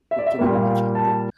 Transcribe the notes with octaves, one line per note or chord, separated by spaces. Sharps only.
E5
D5
E5
A#2 G3 A#3
F5
G5
A5